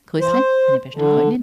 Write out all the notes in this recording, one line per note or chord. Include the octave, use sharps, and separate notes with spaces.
C5
D3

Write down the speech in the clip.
Grüßle, Ja. meine beste Ja, Freundin.